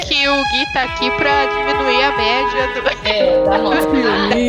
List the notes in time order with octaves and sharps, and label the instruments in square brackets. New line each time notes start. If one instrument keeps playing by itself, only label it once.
[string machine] G#5
[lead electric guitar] E4
[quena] G#4
[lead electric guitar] B3 B5
[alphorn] D#3 [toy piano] C5